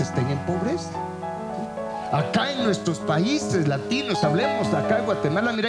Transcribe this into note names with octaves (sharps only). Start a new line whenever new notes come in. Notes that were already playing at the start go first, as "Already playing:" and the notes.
Already playing: F#2 E3 E5 F#5
F#2
E3
F#3 F#5 A5
E5 G#5
A3 E5
D5 F#5
A3 C#5 E5
A5
G#5
F#5
E5
F#3 B4 D5
G#2 C#5 E5
G#3
G#2
G#3
G#5
G#2 D5 F#5
E5 G#5
G#2
E5
D5 F#5
G#3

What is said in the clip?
estén en pobreza. Acá en nuestros países latinos, hablemos acá en Guatemala, mira,